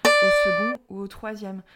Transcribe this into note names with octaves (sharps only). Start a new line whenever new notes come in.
D5